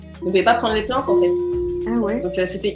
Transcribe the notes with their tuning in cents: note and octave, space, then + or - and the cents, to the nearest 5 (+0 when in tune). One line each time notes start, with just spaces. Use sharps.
F4 -35
F4 +20
D5 -40